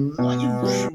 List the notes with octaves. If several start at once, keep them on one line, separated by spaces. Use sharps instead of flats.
B2
G3 B3